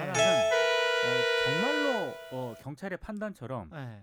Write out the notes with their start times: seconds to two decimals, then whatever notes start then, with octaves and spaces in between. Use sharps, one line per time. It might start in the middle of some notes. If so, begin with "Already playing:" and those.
0.15 A4 E5 G#5
0.52 A#4 B4